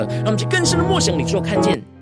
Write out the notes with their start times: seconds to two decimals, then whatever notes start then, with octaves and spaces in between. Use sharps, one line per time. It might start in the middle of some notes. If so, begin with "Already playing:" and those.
Already playing: B2 G#3 E4
0.63 F#1 E2 E3
1.55 F#3 E4 G#4 C#5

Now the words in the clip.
让我们去更深的默想里之后，看见